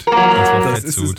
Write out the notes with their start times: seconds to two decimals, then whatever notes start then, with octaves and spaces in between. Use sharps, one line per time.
0.07 A#4
0.12 A#3
0.17 F#3